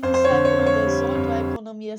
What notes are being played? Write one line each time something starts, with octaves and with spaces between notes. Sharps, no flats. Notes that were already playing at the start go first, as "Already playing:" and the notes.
F2 C5
C5
C#5
D3
C#5
F2
C#5
G3
F2